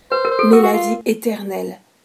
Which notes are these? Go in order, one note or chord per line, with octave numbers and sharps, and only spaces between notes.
B4 C5
A#4
C5
A4
F#4 A#4
F#4
F4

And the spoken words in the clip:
mais la vie éternelle,